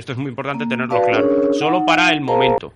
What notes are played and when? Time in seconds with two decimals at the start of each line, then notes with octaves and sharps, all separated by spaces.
0.54 A#3
0.90 F#4 B4 D5 F5 A5
1.12 C#4 D4 G#4 A#4 C#5
1.58 D#4 F#5
2.28 G#4 A#4 C5 F5 A5 A#5